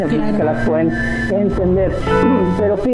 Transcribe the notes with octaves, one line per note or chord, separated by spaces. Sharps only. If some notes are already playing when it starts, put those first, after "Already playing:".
D3
A#2
F1 C2
F#2 A4 B4